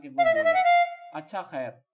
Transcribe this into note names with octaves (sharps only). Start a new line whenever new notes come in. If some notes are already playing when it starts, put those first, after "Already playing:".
F5
E5
D#5
E5
F#5
F5